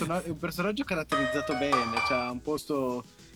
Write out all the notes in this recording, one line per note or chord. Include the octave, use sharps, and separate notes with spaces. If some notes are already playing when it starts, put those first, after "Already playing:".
D#5
F#5
D6
D6